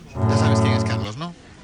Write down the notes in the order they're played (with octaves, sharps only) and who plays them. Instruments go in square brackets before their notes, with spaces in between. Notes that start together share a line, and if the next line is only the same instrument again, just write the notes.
[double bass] F#2 A2